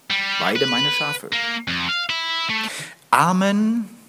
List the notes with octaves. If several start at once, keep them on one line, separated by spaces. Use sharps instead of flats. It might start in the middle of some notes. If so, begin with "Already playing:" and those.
G3
B4
A#3
F2
F5
E4
A3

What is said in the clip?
weide meine Schafe. Amen,